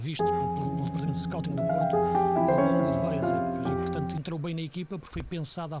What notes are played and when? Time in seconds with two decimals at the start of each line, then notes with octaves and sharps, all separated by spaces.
0.19 F2 G#4 G#5
0.62 C#3 E3
1.06 F2
1.50 C#3 E3
1.58 E5
1.69 F5
1.81 G5
1.93 F2 G#4 G#5
2.15 G4 G5
2.36 C3 F3 E4 E5
2.48 C5
2.58 C#4 C#5
2.79 F2 E4 E5
3.22 C3 F3 F4 F5
3.65 F2 G4 G5